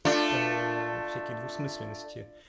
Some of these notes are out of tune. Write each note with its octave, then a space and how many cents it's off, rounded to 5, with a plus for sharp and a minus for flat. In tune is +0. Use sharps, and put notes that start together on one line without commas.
A3 +5 D4 +20 F4 +0